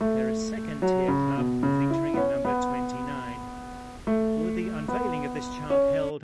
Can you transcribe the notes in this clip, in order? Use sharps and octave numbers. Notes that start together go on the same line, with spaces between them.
A3
F#3
C#3
B2
C#3
E4
B3
C#4
B3
A3
B3
C#4